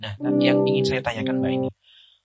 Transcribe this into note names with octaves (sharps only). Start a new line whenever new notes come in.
C3 E3 G3 D4
C3 G3 C4